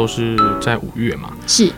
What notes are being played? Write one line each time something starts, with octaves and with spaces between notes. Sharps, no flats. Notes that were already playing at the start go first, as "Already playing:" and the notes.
Already playing: D3 G3 C#4 E4
F#2 E3 G3 C#4 E6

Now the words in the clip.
都是在五月嘛，是。